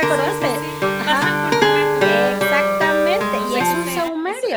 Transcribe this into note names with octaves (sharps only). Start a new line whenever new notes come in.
D3 A#4
D3
G3
D3
A#4
D3 G#4
G3
G3
G3
G#3
F3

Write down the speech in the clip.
acordaste? sí, sí. Ajá. Pasan con una como... Exactamente, no y es un sea. saumerio.